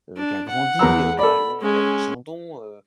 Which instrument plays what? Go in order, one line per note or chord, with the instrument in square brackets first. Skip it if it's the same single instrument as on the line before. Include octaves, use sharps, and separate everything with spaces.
[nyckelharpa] D4
F#5
[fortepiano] E2 A#5 E6
[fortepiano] A4 D5 [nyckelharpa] B5
[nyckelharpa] G#3 C#4